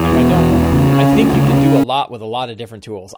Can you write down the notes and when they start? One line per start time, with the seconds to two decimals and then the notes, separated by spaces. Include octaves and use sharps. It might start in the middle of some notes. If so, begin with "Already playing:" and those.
Already playing: E2
0.12 B2
0.31 E2
0.53 E2
0.72 C#3
0.93 C#4
1.13 D2
1.33 C#3
1.54 C#4